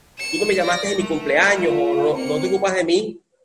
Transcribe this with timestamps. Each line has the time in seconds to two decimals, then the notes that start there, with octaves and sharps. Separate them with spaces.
0.19 C#7 E7
0.61 D5 A#6
1.00 A3 A#4
1.62 F4
2.16 A#3 C4 C#7